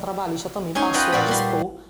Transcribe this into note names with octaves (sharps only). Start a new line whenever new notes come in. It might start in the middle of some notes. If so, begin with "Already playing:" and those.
C#4 D#4 G#5 C6
F4 B4 D#5 F#5 G5
A#2 F#4 D5 B5
G3 C6